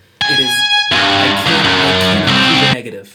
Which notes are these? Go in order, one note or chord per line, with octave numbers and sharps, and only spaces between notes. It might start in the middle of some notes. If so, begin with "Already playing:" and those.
G#5
E2 G2
C#2
F#2
C2 C4